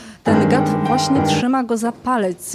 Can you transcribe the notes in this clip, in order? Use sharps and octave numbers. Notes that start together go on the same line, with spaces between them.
G2 D#3 G#3 C4 G#5
G5
G5
G2 D#3 G#3 G5